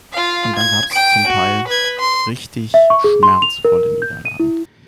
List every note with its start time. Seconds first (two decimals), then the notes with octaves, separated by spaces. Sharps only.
0.12 F4 F5
0.56 G#6
0.92 G5 D7
1.27 F#4
1.68 B4 G#6
1.99 C6
2.74 E5
2.90 C#6
3.04 G#4
3.23 C6
3.42 F7
3.65 A#4
4.02 G6
4.25 D#7
4.40 E4